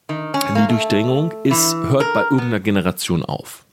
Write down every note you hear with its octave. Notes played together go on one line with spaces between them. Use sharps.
D#3
C#4
A#3
A3
E3
A#4
B3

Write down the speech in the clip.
die Durchdringung ist, hört bei irgendeiner Generation auf.